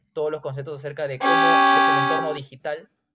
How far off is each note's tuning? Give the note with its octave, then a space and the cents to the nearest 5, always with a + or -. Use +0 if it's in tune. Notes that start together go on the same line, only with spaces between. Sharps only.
C#4 +0 G4 +0